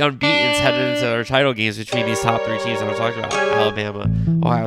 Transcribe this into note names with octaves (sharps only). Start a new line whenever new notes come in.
D4
G3 A#4 C#5
G3 G4 G#4 C#5 G#5
A1
E3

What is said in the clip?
unbeatens headed into their title games between these top three teams that I'm talking about Alabama, Ohio